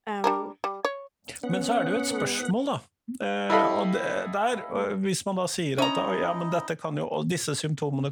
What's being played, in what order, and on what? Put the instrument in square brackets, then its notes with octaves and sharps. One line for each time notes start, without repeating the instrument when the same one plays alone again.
[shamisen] G3 D4 A#4
G3
C#5
[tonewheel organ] B3 F#5 [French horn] C#4
[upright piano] E4 G4 A4 D#5 F5 B5
[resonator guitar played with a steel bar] C#4 A#5 [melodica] D#4 E4 D#5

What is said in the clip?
Um, men så er det jo et spørsmål, da. Uh, og det, der, uh, hvis man da sier at uh, ja, men dette kan jo, disse symptomene